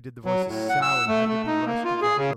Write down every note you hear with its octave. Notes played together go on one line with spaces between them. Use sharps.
F#3
A2
F#5
E6
A3
A3
D#4
A#3
F4
G#4
C#3